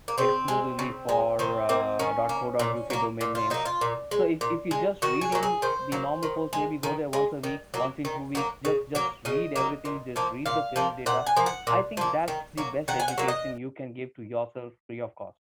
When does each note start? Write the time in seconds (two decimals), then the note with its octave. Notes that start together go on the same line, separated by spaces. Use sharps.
0.08 A#3
0.18 C#3 C4
0.48 G#3
0.79 C#3
1.09 G#3
1.39 D#3 C4
1.69 A#3 C4
1.99 D#3 C#4
2.29 A#3
2.59 A#2
2.90 F#3 A#3
3.21 A#2
3.35 F4
3.50 F#3 A#3 D#4
3.65 F4
3.81 A#2
4.11 G#3
4.41 A#2
4.71 G#3
5.02 D#3 F#4
5.21 G#4
5.32 F#3 A#3
5.43 G#4
5.62 D#3 C5
5.92 F#3 A#3
6.23 D#3
6.53 G#3
6.83 D#3
7.13 G#3
7.43 D#3
7.74 F#3 A#3
8.05 D#3
8.35 F#3 A#3
8.65 C#3
8.95 F#3 A#3
9.25 C#3 D#5
9.56 F#3 A#3
9.85 A#2
10.16 F3 A#3
10.46 A#2 F5
10.76 F3 A#3
11.06 A#2 F#5
11.26 G#5
11.37 F3 A#3
11.46 F#5
11.67 A#2
11.97 F3 A#3
12.28 D#3
12.58 F#3 A#3
12.88 D#3 F#5
13.00 G#5
13.08 F#5
13.18 F#3 A#3
13.28 D#5